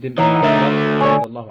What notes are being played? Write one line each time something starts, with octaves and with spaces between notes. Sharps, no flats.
E3 D#4 C#5 F#5 A#5
D3 A3 A#4 E5 F#5
C#5 D5 G#5